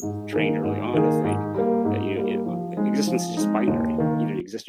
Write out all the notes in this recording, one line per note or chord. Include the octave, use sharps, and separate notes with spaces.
G#2
D#3 A#3 D#4 G#4
G#2
D#3 A#3 D#4 G#4
G#2
G3 A#3
G#2
G3 A#3
F3
G#3 C4 D#4
F3
G#3 C4 D#4
D#2
D#3 A#3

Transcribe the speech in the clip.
of trained early on to think that you know, it, existence is just binary. Either you exist